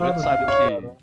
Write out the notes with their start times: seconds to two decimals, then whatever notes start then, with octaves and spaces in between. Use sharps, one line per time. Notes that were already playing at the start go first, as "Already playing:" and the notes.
Already playing: F5
0.23 F5
0.48 C#5